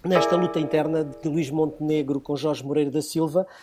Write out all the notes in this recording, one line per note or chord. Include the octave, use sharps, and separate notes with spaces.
E4 G#4 A#4 D5 E5 G#5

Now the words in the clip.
Nesta luta interna de Luís Montenegro com Jorge Moreira da Silva,